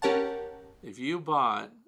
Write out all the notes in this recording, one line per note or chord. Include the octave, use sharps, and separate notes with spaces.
C#4 G4 A#4 C#5 F#5 A5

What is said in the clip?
If you bought